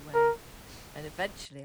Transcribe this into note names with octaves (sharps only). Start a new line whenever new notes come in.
A#4